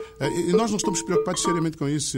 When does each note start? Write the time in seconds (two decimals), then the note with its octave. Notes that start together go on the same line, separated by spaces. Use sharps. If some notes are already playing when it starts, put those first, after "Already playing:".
Already playing: A4
0.24 E4
0.53 A4
0.84 E4
1.15 A4
1.34 C#6
1.45 E4 D6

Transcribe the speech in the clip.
uh, e nós não estamos preocupados seriamente com isso.